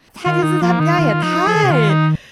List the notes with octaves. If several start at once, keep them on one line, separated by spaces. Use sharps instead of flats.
D#3 F4
D#3 D#4
F3 A#3
D#3 D#4
D#3 F4
D#3
F3 D#4
F3 G#4
D#3
C3
D#3 F4
D#4